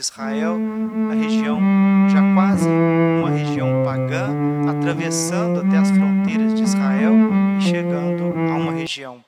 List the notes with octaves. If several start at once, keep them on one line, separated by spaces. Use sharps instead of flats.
A3
A3
G3
E3
D3
C3
C3
D3
E3
F3
G3
A3
G3
A3
G3
F3
E3